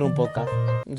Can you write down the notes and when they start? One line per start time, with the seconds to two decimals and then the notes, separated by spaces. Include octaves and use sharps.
0.04 F3 D5
0.13 D3
0.20 D#3
0.25 D#5
0.36 C3 A#4
0.47 C5
0.52 A#2
0.68 C5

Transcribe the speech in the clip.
en un podcast? O